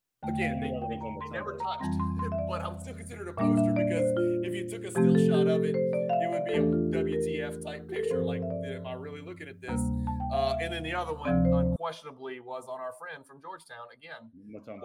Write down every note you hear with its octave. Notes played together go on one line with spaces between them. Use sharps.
E2 D3 A3 G5
G5
F5
G5
G5
A#5
C6
C6
A#5
F2 E3 G3 C4 C6
C6
C6
E5
D5
A#2 G3 A#3 D4 E5
E5
D5
C5
F4
C3 F3 A3 C4 G4
A4
G4
A4
C5
D5
F5
E5
D5
A4
E2 E3 A3 D4 G4
F4
G4
A#4
G4
A4
A#4
G2 F3 C4 C5
E5
D5
D2 C3 G3 A#3
A5
G5
F5
E5
D2 C3 F3 C4 D5
C5